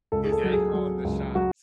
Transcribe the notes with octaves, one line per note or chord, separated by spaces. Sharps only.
C#2 A4
G#4
A4
F#3
G#4
F#3
C#2
F#3 F#4